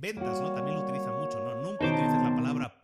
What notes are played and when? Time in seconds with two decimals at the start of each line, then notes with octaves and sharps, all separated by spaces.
0.17 G3 A#3 F#4 C#5
1.80 C#2 B2 D#3 C4 D#4 C5 A5 D6